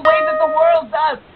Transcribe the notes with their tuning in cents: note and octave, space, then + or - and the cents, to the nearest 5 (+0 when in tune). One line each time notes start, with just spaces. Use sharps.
D#5 +0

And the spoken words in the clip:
way that the world does.